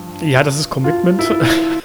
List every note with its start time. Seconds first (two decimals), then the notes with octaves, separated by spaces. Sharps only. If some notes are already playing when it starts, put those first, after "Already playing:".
Already playing: G2 F3
0.84 F4
1.19 E4